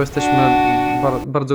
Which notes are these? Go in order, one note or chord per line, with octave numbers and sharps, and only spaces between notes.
D4 F#4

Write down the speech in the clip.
jesteśmy bar bardzo